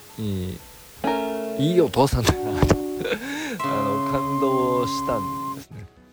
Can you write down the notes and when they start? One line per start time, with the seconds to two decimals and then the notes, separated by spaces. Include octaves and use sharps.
1.04 A3 C#4 A#4
2.26 D4 F#4
3.59 C#3 E5 C6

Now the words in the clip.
いいいいお父さんだなとあの感動したんですね。